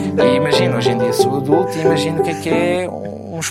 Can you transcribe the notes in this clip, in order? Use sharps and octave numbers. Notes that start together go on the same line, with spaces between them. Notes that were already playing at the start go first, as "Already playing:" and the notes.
Already playing: F#2 D3 G3
B4 D5
B2 G3 A4 C5
G4 B4
B4
A4
A2 G3 G4
G4 B4
G2 D3 G3 G4 B4
G4
D3 A3 A4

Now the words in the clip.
e imagino, hoje em dia sou adulto e imagino o que é que é uns